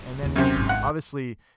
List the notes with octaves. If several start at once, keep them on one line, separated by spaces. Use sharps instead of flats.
D#2 C#3
F#2 C3
G#1 G#2
F#5